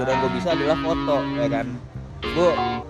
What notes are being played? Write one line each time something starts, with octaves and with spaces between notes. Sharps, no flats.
F#2 E5 A#5
C#3 E4
A#2 F4 G#4
F#4 F#5 C#6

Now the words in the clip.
Dan Ah. gue bisa adalah foto ya kan. Hmm. Gue